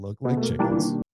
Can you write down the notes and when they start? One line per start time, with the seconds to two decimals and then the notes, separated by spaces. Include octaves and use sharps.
0.25 B2 B3
0.37 A3
0.43 A#3
0.59 E3 G3 A#3 D4
0.72 E3
0.77 D#3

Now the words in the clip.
look like chickens.